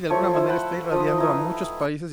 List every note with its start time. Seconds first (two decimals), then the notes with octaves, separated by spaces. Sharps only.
0.10 F3 A3 C#5 C#6
0.33 E4 C5
0.48 C5 F#5 G5 B5
0.92 F3 D#6
1.18 D#4 E4 B4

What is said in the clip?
de alguna manera está irradiando a muchos países